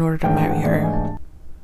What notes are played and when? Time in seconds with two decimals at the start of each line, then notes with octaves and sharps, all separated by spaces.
0.24 G#2 E3 A3 D4 G5
0.50 F#5
0.63 G#2 E3 A3 D4 D5
0.73 D#5
0.83 G#5
0.93 A5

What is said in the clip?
order to marry her.